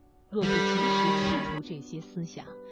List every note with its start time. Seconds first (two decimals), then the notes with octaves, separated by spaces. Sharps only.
0.43 D3 G3 B4 B5
0.75 D#3 C#4 B5